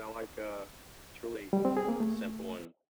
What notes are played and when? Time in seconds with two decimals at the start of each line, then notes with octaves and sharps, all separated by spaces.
1.53 G3
1.65 C4
1.77 G#4
1.88 A#3
2.00 A3